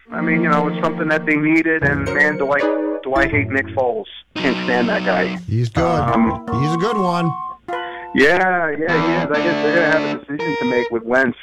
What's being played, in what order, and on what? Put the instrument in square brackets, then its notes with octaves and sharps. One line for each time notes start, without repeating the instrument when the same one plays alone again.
[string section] D#3 F3 A#3
[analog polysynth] D2 G2 C#3 E3
F#3 A#4 C5 C#7
D#4 G#4 B4 C#5 D5
G1 E4 A6
F#2 A2
[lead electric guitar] F#3 D#4
[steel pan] A#3 E4 [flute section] G5 B5 C6
[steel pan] A#3 [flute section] F#5 C6 C#6
[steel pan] F4 B4 [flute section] A5
[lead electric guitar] E2
A3 D4
A#4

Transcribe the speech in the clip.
I mean, you know, it's something that they needed. And man, do I do I hate Nick Foles? Can't stand that guy. He's good. Um, He's a good one. Yeah, yeah, he is. I guess they're going to have a decision to make with Wentz.